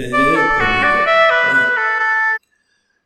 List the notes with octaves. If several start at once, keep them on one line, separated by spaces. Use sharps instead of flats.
D5
A4
F#4
D5
E5
B4
B4
A4
A4